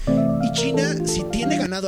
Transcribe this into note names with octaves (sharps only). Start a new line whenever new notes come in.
C3 E3 A3 C4 E4 D5
E5
D5
F5
A#4
E3 A3 D4 A4
G4
F4
A4
D5
F5
E3 G3 D4 F5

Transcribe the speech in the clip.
Y China, si tiene ganado